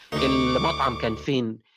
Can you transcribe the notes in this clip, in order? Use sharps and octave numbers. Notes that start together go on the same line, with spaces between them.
D2 D#4 C#6 D6